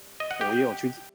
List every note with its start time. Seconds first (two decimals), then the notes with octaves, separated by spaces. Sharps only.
0.20 D#5
0.31 F#5
0.41 G4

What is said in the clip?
我也有去